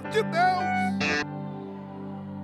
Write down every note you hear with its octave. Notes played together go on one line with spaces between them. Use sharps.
F#5
F2 D3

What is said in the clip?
de Deus.